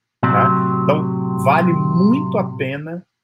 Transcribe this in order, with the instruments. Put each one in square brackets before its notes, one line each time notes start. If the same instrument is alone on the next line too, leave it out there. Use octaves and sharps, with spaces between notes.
[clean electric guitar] A2 C3 F#3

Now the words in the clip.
Tá? Então, vale muito a pena